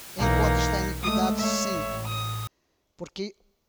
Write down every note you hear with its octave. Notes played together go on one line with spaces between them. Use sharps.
B1 E3 A#3 D#4
G#3 A3 D#6
C#5 E5
A1 A2
D#6